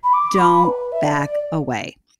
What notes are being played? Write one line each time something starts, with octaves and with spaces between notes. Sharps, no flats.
B5
D6
D6
B5
B4
E5
D5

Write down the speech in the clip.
Don't back away.